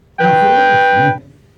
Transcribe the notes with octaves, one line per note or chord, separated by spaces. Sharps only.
B4 G5